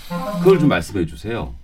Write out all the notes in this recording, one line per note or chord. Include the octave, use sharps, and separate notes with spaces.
F3
C4
G#3
F3